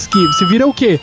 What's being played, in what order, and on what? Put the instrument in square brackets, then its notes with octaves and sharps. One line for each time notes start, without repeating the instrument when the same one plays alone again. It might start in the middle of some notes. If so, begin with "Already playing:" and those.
[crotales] E6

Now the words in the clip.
Que você vira o quê?